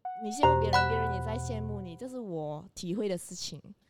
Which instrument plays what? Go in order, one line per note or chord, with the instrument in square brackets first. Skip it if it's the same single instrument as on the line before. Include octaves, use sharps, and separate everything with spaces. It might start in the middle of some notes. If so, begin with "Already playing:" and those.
[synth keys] F#5
[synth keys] E2 B2 [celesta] G4 C5 [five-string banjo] A#5
[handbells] F#5 B5 F#6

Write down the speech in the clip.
你羡慕别人，别人也在羡慕你，这是我体会的事情。